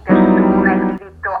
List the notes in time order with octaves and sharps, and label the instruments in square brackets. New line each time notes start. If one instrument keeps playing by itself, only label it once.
[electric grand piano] F#3 G3 B3 D#4 E4 G4